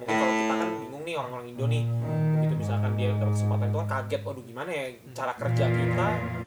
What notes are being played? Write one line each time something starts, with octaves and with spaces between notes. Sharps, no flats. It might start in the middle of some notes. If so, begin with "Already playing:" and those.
A2
A#2
D#3
G#2
F2 A#2 E3 F4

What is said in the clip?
Mungkin kalau kita kan bingung nih orang-orang Indo nih. Mhm. Begitu misalkan dia dapat kesempatan itu kan kaget, waduh gimana ya cara kerja kita, Ya.